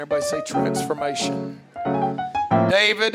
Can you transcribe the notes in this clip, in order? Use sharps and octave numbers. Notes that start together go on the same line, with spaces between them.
D5
D5
D#5
C#3 F#3 A3 G5
F#5
F5
C#3 F#3 A3
F5
C#3 F#3 A3 F#5
G#5
G5
F#5
G#5
A2 F3 A#3 C#4 E4 G5